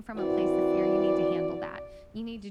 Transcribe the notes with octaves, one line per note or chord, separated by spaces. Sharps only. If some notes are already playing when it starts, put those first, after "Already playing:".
E3 C4 F#4 D5